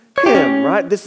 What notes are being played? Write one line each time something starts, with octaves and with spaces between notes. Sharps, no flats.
C#5
G4
C#4